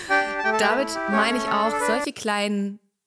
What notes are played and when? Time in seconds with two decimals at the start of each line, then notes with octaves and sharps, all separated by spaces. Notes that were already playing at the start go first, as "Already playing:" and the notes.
0.10 D4 G4 G5
0.27 G4
0.39 A5
0.44 A3 G4 G5
0.53 A4 A5
0.61 A3 G4 G5
0.69 B4
0.79 E4
0.95 G4
1.12 A3 C#4 C#5
1.29 A3
1.46 A4
1.63 D4
1.72 A4
1.80 D4 B4